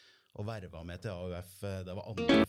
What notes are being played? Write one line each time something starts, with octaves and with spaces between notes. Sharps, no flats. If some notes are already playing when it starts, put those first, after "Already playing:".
A#3
A3 B3 C#4 E4 G4 G5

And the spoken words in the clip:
og verva meg til AUF. Eh, det var 2.